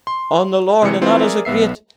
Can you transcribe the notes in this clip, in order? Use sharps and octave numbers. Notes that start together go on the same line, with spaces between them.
C6
C3 E3 G#3 C#7
E3 C4 F4 B4
G#4 A#4 D5 E5
B1 B3 E5 C7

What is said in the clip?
on the Lord, and that is a great